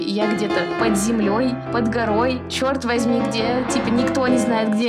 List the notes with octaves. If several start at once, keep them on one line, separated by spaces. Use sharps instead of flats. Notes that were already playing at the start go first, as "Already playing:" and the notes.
Already playing: E3
F4 G#4
E3
F4 G#4
F4
C#2 E4 G4
C3 C#4 F4
F1 E4 G4
G#4
F2 E4 G4
E2
C3 C#4
C4
A#3 C#4
G#1 C4 E4
C#4 F4
G2
C4 E4
E3 G#3 C4